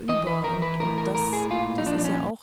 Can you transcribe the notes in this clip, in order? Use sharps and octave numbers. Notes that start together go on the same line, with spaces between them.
E3 D#5
B4
E3 A#4
B4
A2 A#4
A#4
A2 A#4
G#4
A#2 F4
D#4
F3 D4
D4
C#4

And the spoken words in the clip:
über. Und und das das ist ja auch